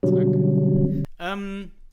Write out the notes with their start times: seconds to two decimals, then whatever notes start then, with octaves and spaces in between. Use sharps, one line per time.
0.03 B2 D3 F#3 G3 C#4